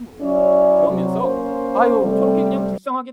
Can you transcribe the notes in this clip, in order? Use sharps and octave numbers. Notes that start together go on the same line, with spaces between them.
F#3 C#4 E4 D5
C3 F#3
A#3 C#4 C5
C3 G3 A3 C4 A4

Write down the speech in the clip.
뭐 그러면서 아유 저렇게 그냥 불쌍하게